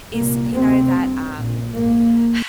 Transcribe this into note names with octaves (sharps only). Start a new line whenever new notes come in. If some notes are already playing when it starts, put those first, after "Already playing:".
C2 A#2 A#3
D2 C3 C4
G1 G2
A#1 A#2
A#1 G#2 A#3